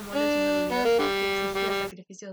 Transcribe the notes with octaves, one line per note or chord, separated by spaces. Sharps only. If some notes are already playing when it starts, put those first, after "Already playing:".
D4
B3
A#3
D3 G3
G3
G3